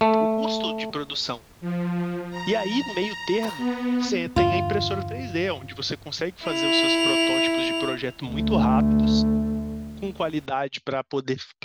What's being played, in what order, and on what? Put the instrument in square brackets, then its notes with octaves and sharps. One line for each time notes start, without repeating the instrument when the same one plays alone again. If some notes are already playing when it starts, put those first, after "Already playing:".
[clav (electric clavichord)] A3
[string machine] F3
A#5
B3
[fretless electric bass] E2 G2 D3 [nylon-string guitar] F4
[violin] E4 F7
[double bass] D2 A3